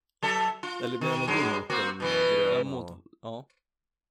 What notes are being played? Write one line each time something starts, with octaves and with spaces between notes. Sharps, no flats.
F#3 A4 E5
F4
D#3
G2 F#3 G#3
A#3 C4 F#4
B2 E3 B3